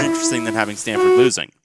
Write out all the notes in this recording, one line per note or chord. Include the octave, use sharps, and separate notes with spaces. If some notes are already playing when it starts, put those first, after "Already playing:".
Already playing: E4
F#4